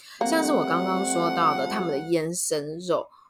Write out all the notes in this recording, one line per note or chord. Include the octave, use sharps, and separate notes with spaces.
F3 G3 A3 A#3 C4 F#5